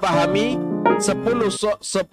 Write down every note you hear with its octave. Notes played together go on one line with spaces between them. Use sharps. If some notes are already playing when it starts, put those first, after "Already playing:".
D3 D5
D3
F3
G#3
A#4
G3 G#4
C3
G3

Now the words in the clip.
pahami 10 10